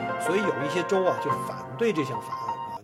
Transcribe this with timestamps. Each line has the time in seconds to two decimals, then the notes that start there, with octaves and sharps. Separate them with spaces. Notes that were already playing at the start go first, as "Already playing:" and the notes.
Already playing: C2 A#2 F#3 A3 C4 F5
0.09 C5
0.26 A#4
0.44 C5
0.60 C#5
0.77 A#4
0.95 C5
1.06 C5
1.18 A#5
1.28 C#2 C3 F#3 A#3 C6
1.98 C6
2.14 A#5
2.32 C6
2.48 A#5